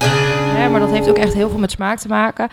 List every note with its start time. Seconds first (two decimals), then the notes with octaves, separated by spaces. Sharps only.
0.01 C#3 D4 G#4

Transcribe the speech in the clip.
Hè, maar dat heeft ook echt heel veel met smaak te maken.